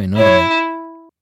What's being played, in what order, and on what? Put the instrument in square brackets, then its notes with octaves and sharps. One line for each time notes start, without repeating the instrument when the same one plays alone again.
[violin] E4 [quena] C#5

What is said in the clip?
Enorme.